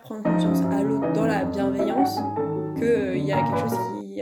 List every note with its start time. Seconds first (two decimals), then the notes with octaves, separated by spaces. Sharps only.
0.25 F3 D#4 D#5
0.44 F#2
0.64 F#2
0.83 C#3
1.02 E3 D#4 D#5
1.21 F2
1.40 F2
1.59 C3
1.79 F#3 E4 E5
1.90 G5
1.98 G#2 F#4 F#5
2.17 G#2 G#4 G#5
2.36 D#3 A4 A5
2.56 F#3
2.75 F2
2.94 F2
3.14 D3
3.33 A#2 A#4 A#5
3.52 A#2 B4 B5
3.72 F#3 A#4 A#5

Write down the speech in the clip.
prendre conscience à l'autre dans la bienveillance que euh, y a quelque chose qui